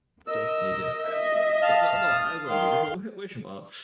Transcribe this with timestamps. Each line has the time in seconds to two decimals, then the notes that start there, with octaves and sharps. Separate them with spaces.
0.27 A#4 D#5 E6
1.06 D#5 E5
1.62 F5 A5 F6
2.07 D#6
2.47 D#3 F5 C6